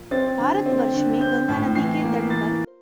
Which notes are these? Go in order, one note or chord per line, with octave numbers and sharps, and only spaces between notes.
C4 A6
D3
C4
D3
C4 G6
A2
E3 C7
A#3
E3 A6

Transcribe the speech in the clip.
भारतवर्ष में गंगा नदी के तट पर